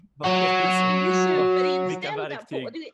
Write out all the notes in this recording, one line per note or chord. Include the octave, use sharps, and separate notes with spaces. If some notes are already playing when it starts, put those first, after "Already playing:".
F#3 F#4